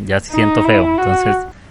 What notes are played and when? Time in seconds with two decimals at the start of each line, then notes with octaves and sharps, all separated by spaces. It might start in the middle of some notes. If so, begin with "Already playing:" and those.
0.31 D#4
0.64 E4
0.98 F#4